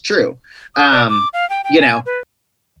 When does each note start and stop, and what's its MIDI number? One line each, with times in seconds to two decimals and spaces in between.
0.75 0.87 87
0.91 1.03 74
1.09 1.28 86
1.33 1.48 77
1.50 1.62 79
1.64 1.75 79
1.81 1.99 80
2.06 2.19 71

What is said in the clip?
true. Um, you know,